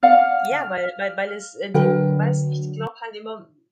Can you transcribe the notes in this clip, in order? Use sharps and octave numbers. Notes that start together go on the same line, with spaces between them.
D5 F5 F#5 F6
D3 F#3 A#4 B4 G5